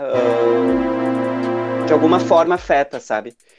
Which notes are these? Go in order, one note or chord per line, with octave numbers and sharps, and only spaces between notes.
A#2 C4 E4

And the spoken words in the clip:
Uh, de alguma forma afeta, sabe?